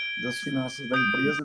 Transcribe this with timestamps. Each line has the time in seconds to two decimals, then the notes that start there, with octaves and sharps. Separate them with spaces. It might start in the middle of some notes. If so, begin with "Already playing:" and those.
Already playing: G#6 D7 G7
0.94 D#6 G6 D7